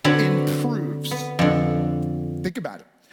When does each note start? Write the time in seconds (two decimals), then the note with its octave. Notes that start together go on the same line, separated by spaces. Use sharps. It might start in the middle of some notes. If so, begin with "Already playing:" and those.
0.04 D3 C4 F#4 B4 C#5
1.11 B3
1.39 F2 D3